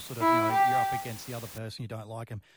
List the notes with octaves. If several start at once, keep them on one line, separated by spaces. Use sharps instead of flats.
E4
G4